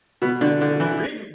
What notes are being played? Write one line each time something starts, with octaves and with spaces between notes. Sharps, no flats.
B2 B3
D3 D4
D3 D4
E3 E4